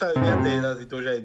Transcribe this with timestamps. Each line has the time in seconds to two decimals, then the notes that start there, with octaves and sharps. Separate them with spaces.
0.16 C3
0.21 G#2
0.27 A2
0.33 F#2
0.38 C3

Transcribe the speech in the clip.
sa viacej razy, to už aj